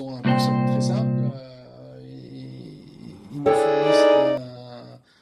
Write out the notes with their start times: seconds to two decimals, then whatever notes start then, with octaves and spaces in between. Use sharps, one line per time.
0.25 C2 A#2 C4 C5 G5
3.46 D4 E4 G#4 A4 C#5 G5
3.82 D#4 D5